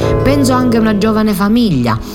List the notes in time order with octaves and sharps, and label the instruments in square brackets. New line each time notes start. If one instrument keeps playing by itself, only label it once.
[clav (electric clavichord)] A1 D3 G#4